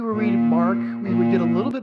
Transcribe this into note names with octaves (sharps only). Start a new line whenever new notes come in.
A#2
A#2